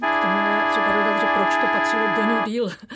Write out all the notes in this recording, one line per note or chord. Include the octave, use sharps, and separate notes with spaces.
D4 E4 G#4 D5 G#5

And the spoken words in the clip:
K tomu je třeba dodat, že proč to patřilo do New Deal,